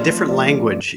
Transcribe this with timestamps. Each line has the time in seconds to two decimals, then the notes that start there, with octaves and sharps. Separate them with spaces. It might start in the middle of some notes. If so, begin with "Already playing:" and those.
Already playing: F3 A3 C4 F4 D5
0.29 D5